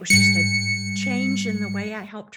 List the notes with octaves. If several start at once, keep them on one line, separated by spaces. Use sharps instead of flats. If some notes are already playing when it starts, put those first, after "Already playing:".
G#2 G3 C#7